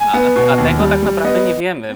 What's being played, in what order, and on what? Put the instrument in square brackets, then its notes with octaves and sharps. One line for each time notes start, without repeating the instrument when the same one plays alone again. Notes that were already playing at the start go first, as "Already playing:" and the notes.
Already playing: [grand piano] G#5
B3
B2
D#2
G3
G3
B3 D#5